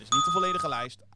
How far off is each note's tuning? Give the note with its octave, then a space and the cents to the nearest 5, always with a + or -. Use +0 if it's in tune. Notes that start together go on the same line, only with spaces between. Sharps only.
D#6 +10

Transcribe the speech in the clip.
is niet de volledige lijst.